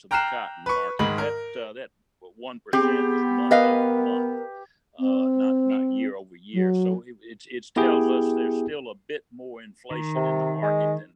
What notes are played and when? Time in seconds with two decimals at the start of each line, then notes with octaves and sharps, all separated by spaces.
0.11 G5 A#5 F6 F#6 C7 E7
0.66 B4 C#6
0.99 G#2 D#3 G#3 B5 F#7
1.18 A#4
2.73 B3 C4 G4 G#4
3.51 A#4 B4 D#5 F5
4.99 C4
6.54 F#3
7.76 B3 E4 G4 G#4 G5
9.91 D#3
10.16 C3
10.63 G#3